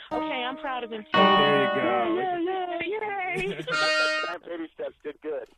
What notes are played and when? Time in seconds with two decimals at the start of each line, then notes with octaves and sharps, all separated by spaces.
0.11 D#4
1.14 G3 G#3 D#4 F#4
3.72 D#4 D#5 F6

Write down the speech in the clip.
Okay, I'm proud of him too. there you go. Yay, yay, yay, yay. Giant baby steps did good.